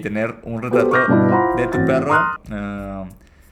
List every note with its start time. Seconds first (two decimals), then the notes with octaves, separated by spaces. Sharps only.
0.71 B3 F#4 G4 A4 C5
0.91 C#6 D6 F6 G6 A#6
1.08 G2 B2 D4 E4
1.30 E4 F4 C5 F#5 A#5 B5
1.72 A1 C4 F#4 A6
2.09 A#5 C6 D#6 F6 F#6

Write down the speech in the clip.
tener un retrato de tu perro ah,